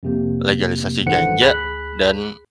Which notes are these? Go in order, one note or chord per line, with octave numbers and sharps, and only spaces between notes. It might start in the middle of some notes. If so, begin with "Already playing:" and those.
F2 C3 A#3
G#1 D3 E3 C5 F#5 C#7
D2 G#4 B5 F#6 B6